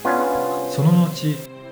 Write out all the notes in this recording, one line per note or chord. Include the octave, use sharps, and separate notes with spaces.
B3 C#4 D4 F4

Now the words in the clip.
その後、